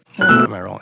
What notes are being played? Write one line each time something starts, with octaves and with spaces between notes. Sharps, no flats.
F#6
B2 A3 E6